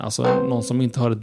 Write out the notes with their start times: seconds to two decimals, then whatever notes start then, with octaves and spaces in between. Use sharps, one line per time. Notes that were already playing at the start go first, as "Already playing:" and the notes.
0.24 B3 C4 C5